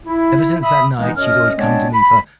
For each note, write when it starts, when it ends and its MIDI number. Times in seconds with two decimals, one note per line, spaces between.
0.06 0.58 64
0.63 0.85 76
0.63 0.85 83
0.63 0.85 87
0.99 1.12 52
0.99 1.12 56
0.99 1.12 59
0.99 1.12 63
1.16 1.52 42
1.16 1.52 47
1.16 1.52 73
1.16 1.52 75
1.16 1.52 89
1.58 1.88 56
1.58 1.88 59
1.58 1.88 60
1.58 1.88 62
1.58 1.88 73
1.58 1.88 74
1.93 2.19 83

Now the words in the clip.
Ever since that night, she's always come to me for